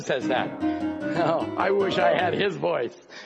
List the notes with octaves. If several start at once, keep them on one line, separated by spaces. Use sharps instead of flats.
C3 D#3 G3 D#4
E4
C#4 D#4
F2 D#4 F4
C#4 D#4
C3 D#3 G3 D4
E4
C#4 D#4
G#2 E4 F#4
A#4 C5
F3 A#3 B4 C#5
D#5
C5 D5
G#2 F#4 G#4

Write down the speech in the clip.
says that. Oh, I wish I had his voice.